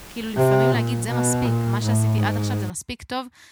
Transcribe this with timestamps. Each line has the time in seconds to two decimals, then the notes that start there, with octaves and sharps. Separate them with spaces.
0.36 C3
0.72 A#2
1.09 B2
1.44 A#2
1.82 A2
2.17 G#2